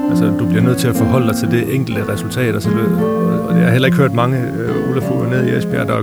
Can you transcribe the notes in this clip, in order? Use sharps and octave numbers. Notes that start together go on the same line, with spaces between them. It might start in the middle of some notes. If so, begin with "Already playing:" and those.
Already playing: C4 D4
F3
A2
F3
A2 B3 C#4
E3
A2 A#3 C4
E3
A2
E3
A2
E3
C4
A2 A3 B3
E3
A2
E3
A2 G#3 A#3
F3
A2 G3 A3
F3
A#2
F3
A#2
F3
C#3
E3
C#3
E3
C#3 A3 B3
F#3
C#3 G3
F#3
C#3 G#3
F3
C#3